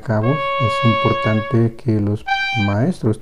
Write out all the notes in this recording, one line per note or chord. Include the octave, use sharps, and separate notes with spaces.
C#5
G5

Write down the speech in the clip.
cabo es importante que los maestros